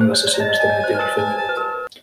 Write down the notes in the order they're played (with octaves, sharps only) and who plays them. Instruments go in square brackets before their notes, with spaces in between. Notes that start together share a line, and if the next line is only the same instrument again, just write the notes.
[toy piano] C5
C#5
D5
[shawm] A#5
[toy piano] D#5 [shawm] A5
[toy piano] D#5
[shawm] G#5
[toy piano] C#5
[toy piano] C5 [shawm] G#5
[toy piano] B4
[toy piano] A#4 [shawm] A5
[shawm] G#5
A5
[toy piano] B4
A#4